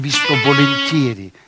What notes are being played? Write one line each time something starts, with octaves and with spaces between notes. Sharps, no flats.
D4
B4
A4
C#4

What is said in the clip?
visto volentieri